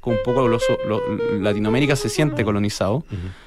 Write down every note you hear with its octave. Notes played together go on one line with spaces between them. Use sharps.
C5
B4
B4
C5
C5
B4
A#4
G#4
A4
G#4
G#4
F#4
D#4
D4